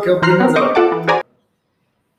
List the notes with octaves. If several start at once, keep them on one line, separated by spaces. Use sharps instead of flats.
E3 C5 A#5 F6 F#6 C7
B3 C4 A#4
C5 D#5 C#6 D6
F4 A4 F#5 A5 D6
E3
F#4 G#4 C5 D5 G#5 A#5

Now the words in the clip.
¿Qué opinas de la arquitectura?